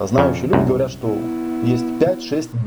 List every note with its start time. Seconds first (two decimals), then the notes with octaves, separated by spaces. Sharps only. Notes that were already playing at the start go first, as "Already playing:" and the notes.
0.18 F2 C#3
0.53 C2 F#2
1.01 B3 E4